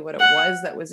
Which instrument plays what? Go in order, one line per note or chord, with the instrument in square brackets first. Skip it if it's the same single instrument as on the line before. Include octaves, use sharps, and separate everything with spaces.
[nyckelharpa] F#5